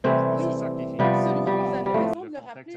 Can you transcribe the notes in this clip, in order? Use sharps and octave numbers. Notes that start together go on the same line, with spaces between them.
C3 E3 G3 A3 C4
C3 F3 G3 B3
G3
G3
A2 F3 A3